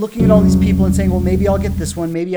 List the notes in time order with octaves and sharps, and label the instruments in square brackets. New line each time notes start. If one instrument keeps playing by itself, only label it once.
[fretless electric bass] E1 C2 C#3 F#3